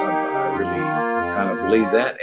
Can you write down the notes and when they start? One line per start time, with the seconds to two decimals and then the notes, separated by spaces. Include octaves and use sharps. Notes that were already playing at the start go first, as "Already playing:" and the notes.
Already playing: D#4 G4
0.09 A#3
0.32 C#3
0.52 F2 F4
0.74 D#3
0.94 A#3
1.16 F2
1.37 A#3
1.58 F2
1.79 C#4